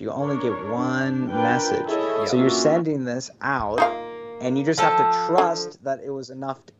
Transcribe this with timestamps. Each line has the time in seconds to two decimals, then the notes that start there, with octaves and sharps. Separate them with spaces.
0.21 D4 A#4 C#5
0.77 D4
1.31 D4 F4 A#4 B4 G5
1.86 E4 G#4 A4 C#5 D#5 E5
2.34 A#3 C#4 D4 F4 F#4 E5
3.78 A#3 D#4 F4 F5
4.78 F3 A4 A5
5.38 D3